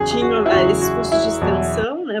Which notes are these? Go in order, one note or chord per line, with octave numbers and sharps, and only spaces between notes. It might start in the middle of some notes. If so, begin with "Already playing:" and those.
Already playing: F#1 E2 C#3 F#3 F#4 G#4
G#4
F#4
E4
F#1 E2 C#3 F#3 F#4
F#4
E4
E2 B2 F#3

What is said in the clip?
tinham é, esses cursos de extensão, né?